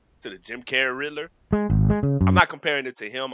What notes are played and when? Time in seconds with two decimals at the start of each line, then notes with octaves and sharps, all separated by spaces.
1.53 G#3
1.70 G#1
1.90 G#3
2.03 C#3
2.21 F#2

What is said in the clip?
to the Jim Carrey Riddler, I'm not comparing it to him.